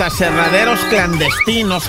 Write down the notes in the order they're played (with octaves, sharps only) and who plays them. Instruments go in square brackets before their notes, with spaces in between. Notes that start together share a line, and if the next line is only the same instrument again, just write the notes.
[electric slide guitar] F#3 [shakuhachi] D#4 [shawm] G4 [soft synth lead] G#6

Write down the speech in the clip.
aserraderos clandestinos